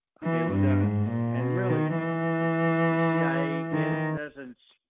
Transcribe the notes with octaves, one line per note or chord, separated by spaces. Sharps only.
E3
G2
G#2
A#2
B2
D#3
E3
D#3